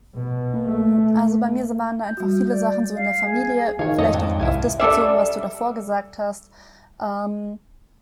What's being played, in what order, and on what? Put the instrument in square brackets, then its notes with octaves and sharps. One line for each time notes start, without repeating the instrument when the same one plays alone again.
[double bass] B2
A3
[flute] G6
[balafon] G3 F#4
[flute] D5
F5
G#4
[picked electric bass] D#3 [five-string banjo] C#5 F5
[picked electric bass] F2 G#2 [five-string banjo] C#4 A4 D#5
[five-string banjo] C4 D4
[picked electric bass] C2 [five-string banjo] E4 F5 G#5
[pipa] G3 A4 D5 E5